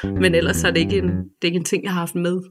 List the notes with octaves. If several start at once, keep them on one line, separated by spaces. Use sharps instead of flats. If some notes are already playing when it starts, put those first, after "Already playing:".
G2
F#2
E2
F2
E2
F2
G2
F#2
F2
F#2